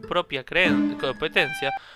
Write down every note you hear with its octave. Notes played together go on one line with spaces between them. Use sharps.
G#3 D4
G#6
G5